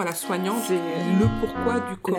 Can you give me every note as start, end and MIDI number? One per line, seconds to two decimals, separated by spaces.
0.23 1.81 51
0.23 1.81 61
0.23 1.84 65
1.03 1.38 57
1.55 1.83 42
1.55 1.92 59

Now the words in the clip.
à la soignante, C'est- le pourquoi du comment.